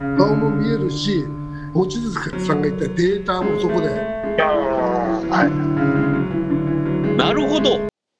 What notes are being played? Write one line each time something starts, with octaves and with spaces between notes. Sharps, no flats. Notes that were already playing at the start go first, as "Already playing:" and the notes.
Already playing: C#3
D3
F#3
G#3
A3
A3
G#3
E3
F#3
E3
F#3
D3
A2
C#3
G#3
F#3
E3
D3
E3
F#3
G#3
G#3
A3
G#3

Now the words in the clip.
顔も見えるし、望月さんが言ったデータもそこで。ああ、はい。なるほど。